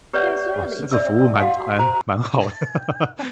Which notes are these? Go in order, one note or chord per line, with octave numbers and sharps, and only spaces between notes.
G4 B4 C#5 D5 E5 F#5
D5 E5 E6
F#4 F5 F#5
F#4 C5 A#5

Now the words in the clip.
对，所有的一切都服务蛮蛮蛮好的。